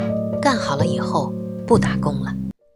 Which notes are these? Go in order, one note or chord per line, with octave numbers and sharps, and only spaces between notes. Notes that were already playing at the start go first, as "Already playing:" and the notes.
Already playing: A2 F#3 A3 D5
D#5
D5
C#5
A2 F#3 A3 C5
C2 C3 D#3 G3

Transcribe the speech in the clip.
干好了以后不打工了，